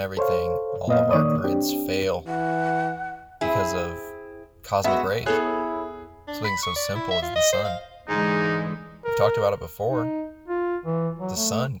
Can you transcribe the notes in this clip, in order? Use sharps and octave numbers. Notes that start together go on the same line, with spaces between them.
A4 C5 C#5 F5
A#2 B3 D#5 F5
D#3 A#3 C#5 D5 D#6
C4 D4 G4
E3 F#5
C4 E4 G#4
G#3 B3 F#4 E5
B3 E4 G#4 A4 C#5 F#6
D4
B5
C#6
D5
E4
E5
F4
D#5
C5
F5
G#2 D3 E3 G#3 D#4
A#4
D#4
F4
E3
F#3
A3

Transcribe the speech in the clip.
everything, all of our grids fail because of cosmic rays. Something so simple as the sun. I've talked about it before. The sun